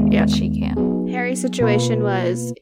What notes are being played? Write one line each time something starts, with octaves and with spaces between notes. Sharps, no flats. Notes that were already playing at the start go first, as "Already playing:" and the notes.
Already playing: D#2 D#3 G#3 B3
F#3 B3 D#4 G#4
B2 A#3 F4 B4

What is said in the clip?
Yeah. but she can. Harry's situation was